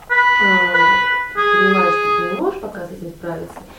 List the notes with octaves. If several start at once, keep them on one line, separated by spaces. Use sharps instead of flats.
B4
B4
G#4
G#4